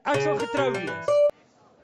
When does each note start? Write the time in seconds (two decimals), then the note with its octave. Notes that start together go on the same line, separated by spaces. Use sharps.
0.14 C#3
0.40 A#4
0.57 C3
0.74 G3
0.87 E3
1.08 D5